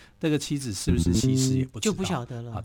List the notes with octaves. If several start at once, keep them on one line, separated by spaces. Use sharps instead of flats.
F2
E2
F2
A2
C3